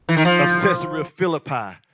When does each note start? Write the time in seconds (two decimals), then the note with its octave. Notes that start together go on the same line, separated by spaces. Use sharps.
0.09 E3
0.17 D#3
0.25 F3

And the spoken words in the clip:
of Caesarea Philippi